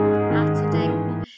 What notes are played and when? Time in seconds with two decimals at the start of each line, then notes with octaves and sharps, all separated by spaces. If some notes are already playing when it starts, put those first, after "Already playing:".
Already playing: G#2 D#3 G#3 D#4 G#4
0.30 D#3
0.73 E3